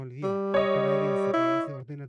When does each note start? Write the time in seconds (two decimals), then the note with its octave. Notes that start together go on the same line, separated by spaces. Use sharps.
0.23 G3
0.54 C#5 D#5
1.33 E4